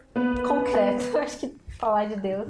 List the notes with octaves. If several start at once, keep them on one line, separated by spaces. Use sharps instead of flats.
B3 B4